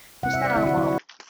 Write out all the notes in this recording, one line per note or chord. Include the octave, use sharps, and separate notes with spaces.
C3 G3 C4 E4 F#5
E5
D5
D3 F#3 C4 E4
F#4
E4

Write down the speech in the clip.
そしたら、まあ、